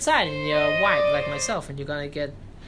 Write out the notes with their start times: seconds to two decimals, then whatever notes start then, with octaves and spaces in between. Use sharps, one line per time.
0.24 C5
0.54 D#5
0.85 D5
1.15 C5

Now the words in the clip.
outside and you're white like myself, and you're gonna get